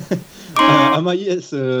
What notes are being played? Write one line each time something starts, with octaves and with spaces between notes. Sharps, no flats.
C#4 D#4 C6 D6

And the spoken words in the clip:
Amaïs,